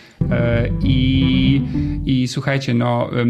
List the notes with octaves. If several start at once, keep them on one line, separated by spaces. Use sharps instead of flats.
E1 D2 C3 E3
F#3
E3
G1 G2 D3
E3
G1 F#2 D3 F#3
F#1 E2 C3
E3
F#3
D2 C3 G3
B3
F#1 E2 D3 D4